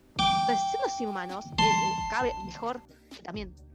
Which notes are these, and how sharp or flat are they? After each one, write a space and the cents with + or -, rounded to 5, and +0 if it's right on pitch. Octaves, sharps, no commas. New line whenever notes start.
G5 +0 D6 -15
A5 +10 C6 +0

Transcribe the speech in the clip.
Entonces, siendo semi-humanos, eh, eh, cabe mejor que también